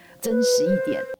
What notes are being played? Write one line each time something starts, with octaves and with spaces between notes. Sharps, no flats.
C5
B4
B4
C5